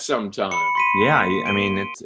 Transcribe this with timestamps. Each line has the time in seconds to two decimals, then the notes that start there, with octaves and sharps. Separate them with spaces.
0.52 B5 C#7
0.75 C6 B6 D#7
1.08 A#3
1.46 D7 D#7 G7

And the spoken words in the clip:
sometime. yeah. I I mean, it's